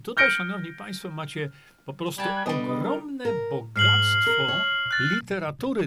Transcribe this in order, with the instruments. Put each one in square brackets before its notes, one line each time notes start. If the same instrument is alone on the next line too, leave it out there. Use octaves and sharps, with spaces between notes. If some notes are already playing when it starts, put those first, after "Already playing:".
[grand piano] F6 G6 A#6 C#7 D7
[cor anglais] G3 [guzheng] G4 A5 [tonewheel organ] G#5 F#6 G#6
[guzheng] D3 G3 [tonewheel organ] B3 B4 [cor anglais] D#5
[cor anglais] D#5
A#4
[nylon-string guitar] A#4
[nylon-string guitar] G#2 [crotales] F6 C7 F#7
[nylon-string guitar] A#4
C#5
[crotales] F#6 A6